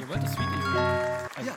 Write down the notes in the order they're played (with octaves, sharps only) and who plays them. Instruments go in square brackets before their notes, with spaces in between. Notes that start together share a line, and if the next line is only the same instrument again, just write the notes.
[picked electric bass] G#2 C#3
[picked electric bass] F#2 C3 [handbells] C#6 G#6
[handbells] C#6 F6
F#4 D#5 A5